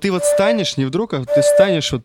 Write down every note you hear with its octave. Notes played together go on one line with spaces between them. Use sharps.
D5
D5